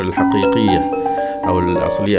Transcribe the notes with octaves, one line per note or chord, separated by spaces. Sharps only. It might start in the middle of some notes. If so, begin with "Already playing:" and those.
Already playing: A#5
C#4 B5
A#5
B4
D4 G5
A#4
G5
D5
D4 A#5
A#4
C#5
D5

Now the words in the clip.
الحقيقية أو الأصلية